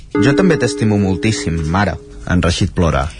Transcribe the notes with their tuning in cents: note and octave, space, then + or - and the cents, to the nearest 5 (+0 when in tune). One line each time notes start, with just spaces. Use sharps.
D4 +0 G#4 +0